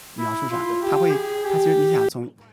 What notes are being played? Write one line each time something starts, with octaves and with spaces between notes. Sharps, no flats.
E4
F4
G4
G#4
G4